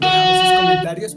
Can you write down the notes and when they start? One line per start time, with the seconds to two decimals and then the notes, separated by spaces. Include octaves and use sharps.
0.03 F#4